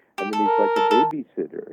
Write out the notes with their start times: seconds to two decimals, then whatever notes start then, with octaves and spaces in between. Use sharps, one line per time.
0.18 G4
0.33 A4
0.47 A#4
0.76 A4
0.91 A4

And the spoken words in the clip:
I mean, he's like a babysitter.